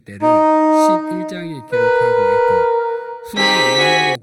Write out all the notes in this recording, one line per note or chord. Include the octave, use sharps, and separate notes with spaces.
D#4
A#4 B4
C4 D#4 G4 G#4 B6
F#4 G#5